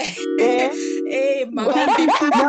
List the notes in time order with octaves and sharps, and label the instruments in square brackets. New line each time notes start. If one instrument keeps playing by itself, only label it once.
[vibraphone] D4 E4 F#4 A#4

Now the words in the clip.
eh? Eh,